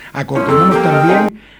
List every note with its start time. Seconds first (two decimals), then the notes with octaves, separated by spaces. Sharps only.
0.35 F3 C#4 E4 C#5
0.48 F2 A4
0.72 A#3 G4 G5
0.90 A4 D#5 F6
1.09 C3 D#4 G#4